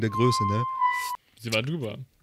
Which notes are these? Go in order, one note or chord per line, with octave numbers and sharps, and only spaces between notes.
C6
B5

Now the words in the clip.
der Größe, ne? Sie war drüber.